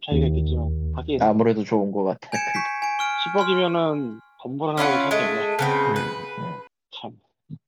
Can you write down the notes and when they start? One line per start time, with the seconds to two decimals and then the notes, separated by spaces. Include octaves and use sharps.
0.12 D#2
2.32 G#5 G6 G#6 C#7 D7 E7
2.54 C#6 G6 B6 C7
2.82 G#5 D7
2.99 C#6 F6 D7
3.38 C6 F6
4.77 C#4 E4 F4 F#5
5.11 G#3 A3
5.59 C#3 B3 C4
5.96 B4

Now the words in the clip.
차이가 있겠지만, 하긴 아무래도 좋은 것 같아. 근데 10억이면은 건물 하나도 사기 애매. 음, 참.